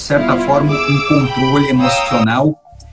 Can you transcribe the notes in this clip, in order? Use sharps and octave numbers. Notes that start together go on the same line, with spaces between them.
G3 B3 E4 F4
G#4 D6 E6
G5 B5
C#5 F5 G5 A#5 D#6 E6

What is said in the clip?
certa forma, um controle emocional